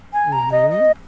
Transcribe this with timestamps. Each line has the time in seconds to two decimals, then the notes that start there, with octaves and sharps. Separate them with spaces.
0.13 G#5
0.32 A#5
0.52 D#5
0.70 D#5